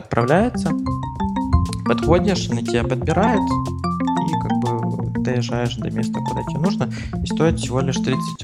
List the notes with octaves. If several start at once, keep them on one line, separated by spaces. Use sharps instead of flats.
C3 D6
D2
G3
C4
C3 C6
D2 A#5
G3 A5
C4 A#5
F3 C6
A2
A#3 D6
F4
F3
A2
A#3
F4
C3
F2
G5
F3
A5
C4 A#5
C3 C6
F2
F3 D6
C4
A5
F3 A#5
A#2 A5
A#3 G5
A#2 A5
F3
A#2
A#3
A#2
C3
C2
E3
A3
C3 A#5
A5
C2
A#5
E3
A3
A#2
C2
F3
A3
A#2
C2
F3
A3
E3 C6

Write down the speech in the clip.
отправляется, подходишь, она тебя подбирает, и как бы доезжаешь до места, куда тебе нужно, и стоит всего лишь 30